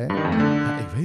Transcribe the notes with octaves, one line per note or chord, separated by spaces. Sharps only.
G2
D#3
F2
A3
D3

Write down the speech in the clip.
hè. Ja, ik weet